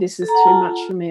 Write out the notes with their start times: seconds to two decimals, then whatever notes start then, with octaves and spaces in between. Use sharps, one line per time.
0.22 A4
0.28 A#5
0.35 F#5
0.41 A5
0.47 F4